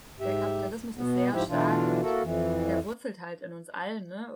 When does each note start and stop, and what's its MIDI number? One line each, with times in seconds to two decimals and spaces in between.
0.20 0.67 44
0.20 0.67 67
0.20 0.67 76
0.97 1.29 47
0.97 1.29 59
1.32 1.43 44
1.32 1.43 53
1.32 1.43 64
1.32 1.43 67
1.49 2.01 47
1.49 2.01 50
1.49 2.01 52
1.49 2.01 62
1.49 2.01 65
2.02 2.22 58
2.02 2.22 64
2.02 2.22 66
2.02 2.22 69
2.22 2.79 41
2.22 2.79 52